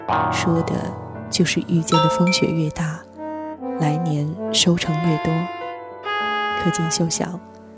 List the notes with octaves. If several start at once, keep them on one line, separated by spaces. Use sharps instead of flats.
F#2 A#2 D#3
C5 A#5 E6
D7
D#4
B3 C4
A3
F4
G#4